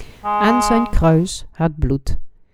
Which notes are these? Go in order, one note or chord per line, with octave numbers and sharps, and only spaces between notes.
G#3